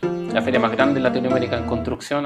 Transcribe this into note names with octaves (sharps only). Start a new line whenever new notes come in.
F3 G3
A2 A#3
G2
A2 A3
G2 E4
A#3
E4
E2 A#3